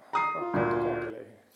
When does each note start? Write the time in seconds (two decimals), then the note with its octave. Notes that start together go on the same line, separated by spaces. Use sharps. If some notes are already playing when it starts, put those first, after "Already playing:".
0.13 A#5 D#6 C7
0.41 F4
0.53 D2 A#2